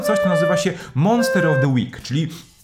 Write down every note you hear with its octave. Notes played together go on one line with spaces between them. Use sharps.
D5
D5
C5